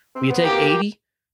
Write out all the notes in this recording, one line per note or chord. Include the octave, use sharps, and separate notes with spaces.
C4
B3
A#3 G4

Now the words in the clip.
Will you take eighty?